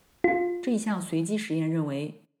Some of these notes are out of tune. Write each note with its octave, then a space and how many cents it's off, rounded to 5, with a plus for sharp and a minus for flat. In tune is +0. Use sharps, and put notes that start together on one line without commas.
F4 +10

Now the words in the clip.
这一项随机实验认为，